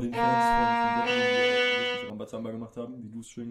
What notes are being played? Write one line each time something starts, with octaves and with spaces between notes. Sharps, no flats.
A#3
B3